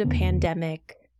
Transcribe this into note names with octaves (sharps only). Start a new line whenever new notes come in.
E2 D3 B3